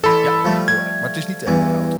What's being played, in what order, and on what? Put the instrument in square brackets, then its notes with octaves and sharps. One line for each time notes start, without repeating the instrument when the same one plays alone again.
[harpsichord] A1 C6 [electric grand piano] A4 B5
[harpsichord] F3 G3 A3
[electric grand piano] G#6
[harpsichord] E2 G2 E3